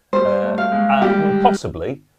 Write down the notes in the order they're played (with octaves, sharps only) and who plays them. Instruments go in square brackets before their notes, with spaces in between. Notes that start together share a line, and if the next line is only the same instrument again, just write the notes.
[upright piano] G3 [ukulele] C5
[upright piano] A3
[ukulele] F5
[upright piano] G#3
[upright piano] G3 [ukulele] G4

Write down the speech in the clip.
uh, uh, possibly